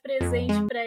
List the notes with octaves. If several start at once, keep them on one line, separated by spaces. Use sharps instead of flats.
F2
G#3